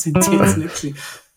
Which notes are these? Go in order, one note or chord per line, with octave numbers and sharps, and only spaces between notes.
F#3
E4
G3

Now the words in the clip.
sind die jetzt nicht gewesen.